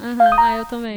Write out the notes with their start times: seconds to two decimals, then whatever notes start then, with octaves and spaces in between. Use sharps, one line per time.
0.20 F5
0.26 G6
0.32 D#6
0.38 A#5